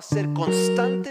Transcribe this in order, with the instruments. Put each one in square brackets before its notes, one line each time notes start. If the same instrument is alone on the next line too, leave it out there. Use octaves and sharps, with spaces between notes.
[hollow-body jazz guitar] D3
[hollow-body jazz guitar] F#3 [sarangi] A#4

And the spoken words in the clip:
ser constantes